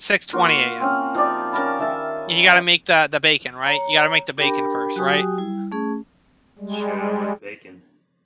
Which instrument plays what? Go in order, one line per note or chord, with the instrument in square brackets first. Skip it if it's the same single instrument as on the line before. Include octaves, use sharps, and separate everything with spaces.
[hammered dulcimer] A#3 F4 F#4
C4 C#4
F3 D#4 G4 D5
C#4 A#4 A5 B5
D#3 E5 A5
[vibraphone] C#5 A#5
D4 G4 A#4 G5 B5
F#3 F#4 G4 G5 G#5 D#6
G3 E4
A3 C#4 G#4
[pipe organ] G3 G#3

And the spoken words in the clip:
6:20 a.m. You got to make the the bacon, right? You got to make the bacon first, right? Shit, I don't want bacon.